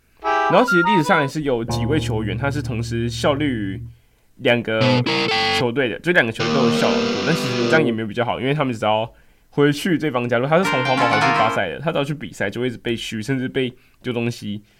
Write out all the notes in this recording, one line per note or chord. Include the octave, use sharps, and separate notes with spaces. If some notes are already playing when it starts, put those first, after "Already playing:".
E4 G4 G#4
B4
F6
A#5 D#6
B4
D2 A#2
B2
E4 A#4
A4 G5
D#2 A#3
G3 B3
A#2
D4 A#4 C5
A#4 F5 G5
C#4 F4 A4 C#5
D#3 D5 F#5
A#3 D#4 F4 A4 A#4 G#5
C#4 E4 C5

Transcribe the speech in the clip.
然后其实历史上也是有几位球员，他是同时效力于两个球队的，就两个球队都有效劳过。但其实这样也没有比较好，因为他们只要回去对方家，如他是从皇马跑去巴塞的，他只要去比赛就会一直被嘘，甚至被丢东西。